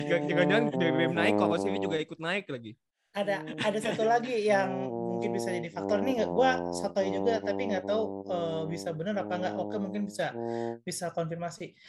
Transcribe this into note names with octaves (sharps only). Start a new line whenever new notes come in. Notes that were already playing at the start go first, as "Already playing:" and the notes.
Already playing: D3
D3
C3
G#2
G2
D#3
D3
C3
A#2
G2
F2
G2
G2
G2
G2
G#2
A#2